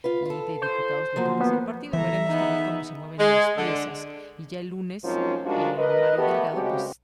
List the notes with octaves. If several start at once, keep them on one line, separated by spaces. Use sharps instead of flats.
F4 B4
F4 A4
C5
F3 F#3 A#3
B3
E3 A4 E5 A#5
B3 D#4 G#4
G#3
D3
G#2 F3 F#3 A#3 C4 C#4
F3 G3 G#3 D4 F#4 A#4
A#4 B4 D#5
A3 B3 G4
C#3 G3 G#3 C4 F#4 G4